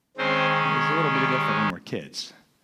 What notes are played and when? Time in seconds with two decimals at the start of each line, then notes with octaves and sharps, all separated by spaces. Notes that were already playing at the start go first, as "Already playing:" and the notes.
0.17 D#3 G#3 C4 C#4 C5
1.12 G3 G4